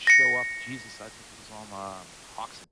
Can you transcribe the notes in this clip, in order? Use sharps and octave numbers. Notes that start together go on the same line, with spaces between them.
A#6 C#7